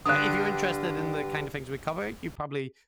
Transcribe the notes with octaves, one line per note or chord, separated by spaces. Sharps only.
G2 D3 D#6 F#6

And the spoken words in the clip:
But if you're interested in the kind of things we cover, you probably